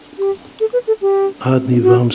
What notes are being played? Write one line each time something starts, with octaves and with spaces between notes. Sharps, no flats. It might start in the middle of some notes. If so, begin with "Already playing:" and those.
G4
A4
B4
A4
G4
F#4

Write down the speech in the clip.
עד ניבם